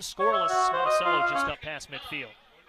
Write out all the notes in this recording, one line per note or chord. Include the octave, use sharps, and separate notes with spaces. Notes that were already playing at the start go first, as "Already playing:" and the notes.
C#5
E5
F#4
C5
D#5
F4
F5
C#4